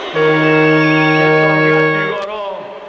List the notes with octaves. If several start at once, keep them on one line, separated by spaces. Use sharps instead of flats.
D#3 A#4 C#5